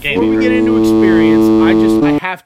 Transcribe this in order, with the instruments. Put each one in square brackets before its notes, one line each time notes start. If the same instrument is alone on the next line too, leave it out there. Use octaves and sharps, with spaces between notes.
[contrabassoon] F#2
A2
D3